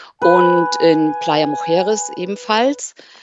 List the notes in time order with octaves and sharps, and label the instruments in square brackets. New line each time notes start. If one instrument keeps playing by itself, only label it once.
[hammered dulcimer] B4 [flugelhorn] G#5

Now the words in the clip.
und in Playa Mujeres ebenfalls.